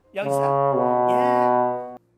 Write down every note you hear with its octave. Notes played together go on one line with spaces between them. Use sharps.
C#3
B2